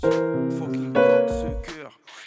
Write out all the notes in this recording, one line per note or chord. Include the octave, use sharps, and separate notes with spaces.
E3 A#4 C5
C3
C3
A#3 B4 C#5